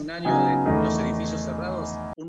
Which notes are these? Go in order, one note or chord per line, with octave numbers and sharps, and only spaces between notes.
C#3 F#3 B3 D#4 G#5
E2 D#3 A3 D#4